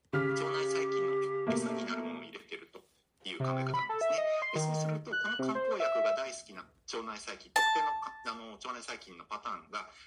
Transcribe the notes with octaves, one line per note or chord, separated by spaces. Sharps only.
C#3 G4 F6 B6
B2 A3 A#3
C3
B5
A4
E5
D#5
C6
D#3
F#6
C3
C5
E5
A5